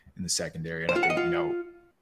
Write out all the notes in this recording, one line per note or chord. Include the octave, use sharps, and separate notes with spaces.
C5
F4
F#5
D#5
F4